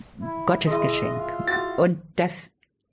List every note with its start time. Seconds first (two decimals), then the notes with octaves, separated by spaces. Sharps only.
0.22 E4
0.67 G#3 E4 D#5
1.15 F4
1.47 F#4 A6